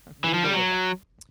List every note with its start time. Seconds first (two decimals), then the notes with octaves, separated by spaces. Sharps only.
0.24 E3
0.34 F3
0.44 G3
0.54 F#3